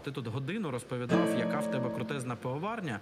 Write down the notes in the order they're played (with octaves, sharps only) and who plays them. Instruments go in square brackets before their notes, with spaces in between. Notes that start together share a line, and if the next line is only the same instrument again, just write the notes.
[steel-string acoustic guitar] F3 A3 D#4 E4 C#5 D5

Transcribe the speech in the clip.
Ти тут годину розповідав, яка в тебе крутезна пивоварня.